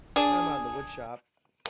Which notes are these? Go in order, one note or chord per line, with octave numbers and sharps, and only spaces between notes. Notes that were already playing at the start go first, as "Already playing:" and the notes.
D4 G#4